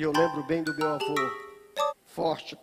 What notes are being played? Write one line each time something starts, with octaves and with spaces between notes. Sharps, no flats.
G5 A5 B5 C6 G6 A6
F#6
G5 A#5 E6 F#6
G4 G#4 A5 F#7
C#6 D#6 E6 A#6 B6 D7
C#5 D5 A5 D6 D#6